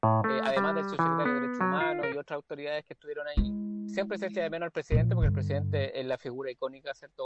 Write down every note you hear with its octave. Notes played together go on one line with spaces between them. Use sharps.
A2
A3
G3
E3
B3
F#3
F4
A#4
G#3 E4
A#2 F3
G2 D3